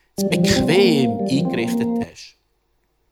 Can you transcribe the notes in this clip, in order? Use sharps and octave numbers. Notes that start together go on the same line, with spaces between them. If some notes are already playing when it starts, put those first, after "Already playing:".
G3
F3
G3
C4
A#3
G3
F3
C4
A#3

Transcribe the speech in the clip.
bequem eingerichtet hast?